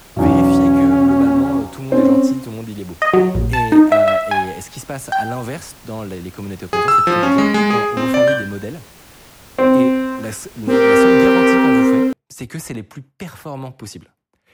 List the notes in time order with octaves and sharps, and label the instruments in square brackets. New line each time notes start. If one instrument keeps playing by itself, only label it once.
[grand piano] B1 E2 [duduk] C#4
[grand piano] C4 C#4
[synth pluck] D#5
F#3
A#1
A5
D#4
E5
E5
G#5
G5
[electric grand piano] G#4
E6
F3
C#4
G#3
G#3
G#4
C4
D5
G6
[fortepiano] C4
[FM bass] C4 [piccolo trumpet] G4 [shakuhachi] A#4